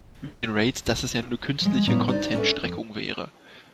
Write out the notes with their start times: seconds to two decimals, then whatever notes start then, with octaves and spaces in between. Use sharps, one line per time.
1.61 F3 G#3
1.87 F#2 A#2 B3 C#4 E4 A#5
2.07 D4 D#4 B4 C5 D5
2.34 C#4 D4 A4 B4 E5
2.63 F2